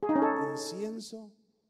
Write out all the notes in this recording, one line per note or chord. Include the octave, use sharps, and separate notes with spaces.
G#4
D#4
C#4
A4